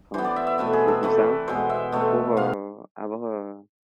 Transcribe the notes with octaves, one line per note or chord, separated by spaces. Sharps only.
E3 B3 C5
D5
E5
E5
B2 A3 C4 B4
G#4
A4
E3 A3 C4 B4
B2 G#3 B3 C5
E5
B2 A3 C4
B2 F5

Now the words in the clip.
enfin, de tout ça, pour euh, avoir euh,